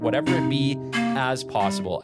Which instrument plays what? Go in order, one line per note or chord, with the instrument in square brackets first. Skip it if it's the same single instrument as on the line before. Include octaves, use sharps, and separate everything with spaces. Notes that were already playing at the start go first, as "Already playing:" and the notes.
Already playing: [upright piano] D#4
[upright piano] C3 [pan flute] D#4
[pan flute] A#3
G3